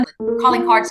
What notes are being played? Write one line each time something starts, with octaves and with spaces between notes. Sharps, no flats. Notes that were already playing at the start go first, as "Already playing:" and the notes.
A3
A#3
F4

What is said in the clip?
the calling cards